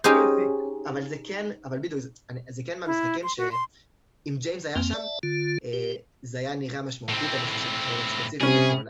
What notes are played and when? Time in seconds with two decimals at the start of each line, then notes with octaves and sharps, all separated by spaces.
0.04 C#4 D#4 G4 G#4 C5
2.86 E4
3.23 C6
3.38 F#4
3.52 C6
4.76 F2 A#3 C4
4.94 D5 E5 A5
5.23 D3 F4
5.73 G4
7.09 A2 C4
8.40 C3 G3 C#4 G#4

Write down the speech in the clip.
לא הזיק. אבל זה כן, אבל בדיוק, זה כן מהמשחקים שאם ג'יימס היה שם, אה, זה היה נראה משמעותית, אני חושב, אחרת ספציפית אתמול.